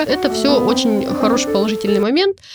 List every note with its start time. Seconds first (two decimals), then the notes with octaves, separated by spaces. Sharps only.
0.10 F#4
0.30 A3
0.49 B3
0.68 C4
1.09 D4
1.20 C4
1.32 D4
1.47 A4
1.87 A4